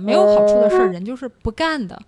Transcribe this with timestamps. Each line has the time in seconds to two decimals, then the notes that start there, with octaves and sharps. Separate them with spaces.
0.06 G#3
0.71 F#4